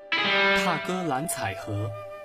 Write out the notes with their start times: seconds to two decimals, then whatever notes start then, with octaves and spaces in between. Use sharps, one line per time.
0.13 E4
0.19 G#4
0.24 G3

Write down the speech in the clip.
踏歌揽彩荷，